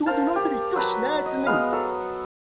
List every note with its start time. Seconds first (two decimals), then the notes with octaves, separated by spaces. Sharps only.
0.06 A#4 C5 F5 A5
0.36 G4
0.76 F#3 B4 A5
1.26 D#5
1.46 G#3 B3 F5
1.72 F#3 A4